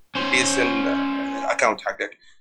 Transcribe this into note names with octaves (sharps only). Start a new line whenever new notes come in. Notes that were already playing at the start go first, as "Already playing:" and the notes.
C#4 C5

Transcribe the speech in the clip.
online ال PSN account حقك